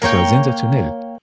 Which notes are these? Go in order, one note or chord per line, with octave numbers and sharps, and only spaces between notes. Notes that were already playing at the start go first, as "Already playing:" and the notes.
A#3 A#4 C#5 G5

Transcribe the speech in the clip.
Das war sensationell.